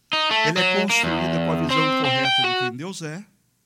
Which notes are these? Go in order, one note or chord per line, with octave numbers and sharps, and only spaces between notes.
D#4
A3
F#3
A#3
E2
C4
C4
G5
F#4